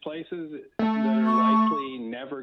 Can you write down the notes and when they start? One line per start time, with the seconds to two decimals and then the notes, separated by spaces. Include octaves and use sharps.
0.79 A3
1.26 C#6